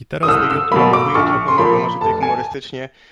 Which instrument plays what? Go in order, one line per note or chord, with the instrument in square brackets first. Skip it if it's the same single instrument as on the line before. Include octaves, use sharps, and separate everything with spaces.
[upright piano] D#6
C2 E6
E6
B2 F#3 A#3 B5
D6
A#1 C#6
C6
A#2 F3 A#3 B5
F1 A5
G#5